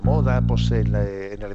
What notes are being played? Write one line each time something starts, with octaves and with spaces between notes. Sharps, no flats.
A#1